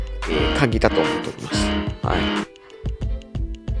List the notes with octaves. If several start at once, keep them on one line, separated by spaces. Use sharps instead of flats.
F3 A#3 D#4
F3 A#3 D#4
F3 G#3 D#4
F3 G#3 D#4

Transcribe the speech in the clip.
えー、鍵だと思っております。はい。